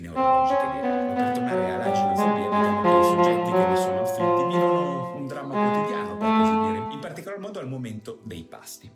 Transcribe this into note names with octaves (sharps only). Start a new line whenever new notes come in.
C4
C#4
B3
B3
F#3
G3
G#3
G#3
F3
F3
F#3
F3
F3
G#3
A3